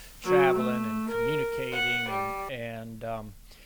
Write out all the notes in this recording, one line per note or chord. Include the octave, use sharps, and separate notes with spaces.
F#3
A3
A#4
F#5
G3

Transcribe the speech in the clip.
traveling and communicating and and um,